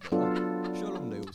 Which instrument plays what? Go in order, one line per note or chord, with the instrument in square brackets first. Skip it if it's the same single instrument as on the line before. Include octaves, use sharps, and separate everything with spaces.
[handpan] F#3 B3 D4 F4 A4